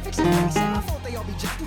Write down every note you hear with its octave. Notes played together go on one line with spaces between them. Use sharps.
D#4
D#3 F3 F4
G#3 G#4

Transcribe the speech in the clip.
Fix your face. Ain't my fault they all be jacking.